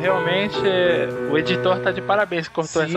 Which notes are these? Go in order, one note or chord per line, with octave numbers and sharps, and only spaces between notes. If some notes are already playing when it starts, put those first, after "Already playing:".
Already playing: C3 D#3
A4 B4
D#3
B2 G4 A4
B2
B2
B2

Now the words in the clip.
Realmente, o editor tá de parabéns que cortou Sim.